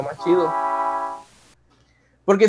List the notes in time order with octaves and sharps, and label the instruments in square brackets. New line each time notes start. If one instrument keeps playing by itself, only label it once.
[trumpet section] C#4 E4 G4 G#5 B5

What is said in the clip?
más chido. Porque,